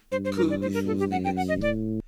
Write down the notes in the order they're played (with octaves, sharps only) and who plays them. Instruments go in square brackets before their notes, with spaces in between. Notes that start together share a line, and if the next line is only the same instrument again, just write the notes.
[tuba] G2 [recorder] C5
[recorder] C5
A#4
D5
C5
A#4
A4
G4
[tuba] F#2 [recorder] F#5
[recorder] G5
F#5
D#5
[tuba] A2 [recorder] D5